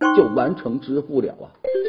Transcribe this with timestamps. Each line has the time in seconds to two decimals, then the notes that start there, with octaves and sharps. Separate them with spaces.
0.01 D#4 C5 G5 C6 C#6